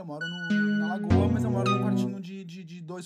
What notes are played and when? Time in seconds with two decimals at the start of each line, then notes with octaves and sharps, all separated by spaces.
0.21 F#6
0.50 G#3
1.10 F#2 B2 A#3
1.66 G3 D#6